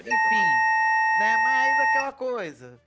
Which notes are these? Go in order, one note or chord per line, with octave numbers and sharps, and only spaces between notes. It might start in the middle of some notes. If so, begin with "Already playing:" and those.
A5 A#6